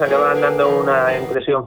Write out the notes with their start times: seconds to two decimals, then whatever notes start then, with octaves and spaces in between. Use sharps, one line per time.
0.05 E3 F#3 A3 A#3 D4 F#4
0.35 G4 G#4 D5 F5 G5 G#5
0.61 D#3 F3 B3 E4 F4
1.07 G#2 D#3 F#3 F5 A5 B5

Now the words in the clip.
acaban dando una impresión